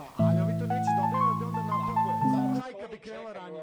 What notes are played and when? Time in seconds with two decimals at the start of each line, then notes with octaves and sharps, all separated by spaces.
0.19 A2 E3 A3 E5
0.70 F#5
0.87 G#5
1.03 A5
1.14 C6
1.20 C#6
1.54 A5
1.71 C6
1.83 C6
1.96 A5
2.08 A5
2.21 C#3 G#3 C4 A5
2.38 F#5